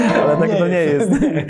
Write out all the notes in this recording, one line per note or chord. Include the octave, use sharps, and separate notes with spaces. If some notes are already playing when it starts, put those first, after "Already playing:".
Already playing: A3 A#4 D5
E3 F4